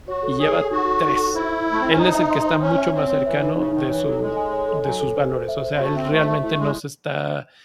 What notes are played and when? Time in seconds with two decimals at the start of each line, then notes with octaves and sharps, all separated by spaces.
0.08 F#4 C#5
0.23 A4
0.39 G#4 C#5
0.55 A4
0.71 D#4 F#4
0.87 A4
1.03 D#4
1.19 A4
1.35 E4 C5
1.51 E5
1.67 E5
1.72 A3
1.81 C4 C5
1.90 C#4
1.98 D#4 C5
2.14 E5
2.30 C6
2.46 C5
2.62 C#4 C#5
2.77 E5
2.94 C4 C#5
3.09 C#5
3.26 E3 E5
3.42 D#4
3.57 C#3 D#4
3.73 D#3 D#4
3.89 E3 C#5
4.05 F#3 A4
4.20 G#3 A4
4.37 G#5
4.53 C#5
4.68 A4
4.85 F#3 G#5
5.00 A4
5.16 C5
5.32 C5
5.48 E5
5.64 C5
5.75 C4
5.80 A3 F#4
5.96 C4 E5
6.11 A3 C5
6.27 E5
6.43 A3 E4
6.59 G#3 E4